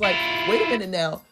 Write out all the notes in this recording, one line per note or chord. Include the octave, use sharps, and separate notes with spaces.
E4 F4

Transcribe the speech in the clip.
like, wait a minute now,